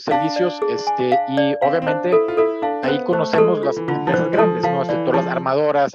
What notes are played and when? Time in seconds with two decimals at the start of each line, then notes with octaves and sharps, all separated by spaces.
0.11 D4 F5
0.36 D5
0.62 G#4
0.87 G#5
1.12 F5
1.37 D5
1.62 C4 F5
1.82 C4
1.87 D4 C5
2.12 E4 A4
2.28 F4
2.37 E4 A4
2.62 D4 F5
2.83 C4
2.87 B3 C5
3.13 A3 C5
3.33 A3
3.38 G#3 A4
3.63 F4
3.76 E3
3.88 D3 F4
4.07 F3
4.14 E3 C5
4.33 G#3
4.38 F3 A4
4.63 F3 F5
4.89 E3 D5
5.14 F3 G#4